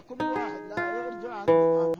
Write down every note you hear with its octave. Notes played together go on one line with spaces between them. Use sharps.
D#4
G#4
F4
E3